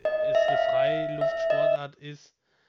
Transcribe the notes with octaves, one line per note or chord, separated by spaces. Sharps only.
D#5
E5
F5
E5
D#5